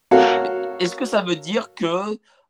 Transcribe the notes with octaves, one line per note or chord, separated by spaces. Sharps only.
F#4 A4 A#4 C#5 F5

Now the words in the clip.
Est-ce que ça veut dire que